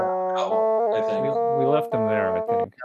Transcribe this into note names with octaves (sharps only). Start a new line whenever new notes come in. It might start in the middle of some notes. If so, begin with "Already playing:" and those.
Already playing: F#3
A3
A#3
G#3
A3
A#3
A3
A#3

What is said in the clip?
let go, I think. We, we left them there, I think.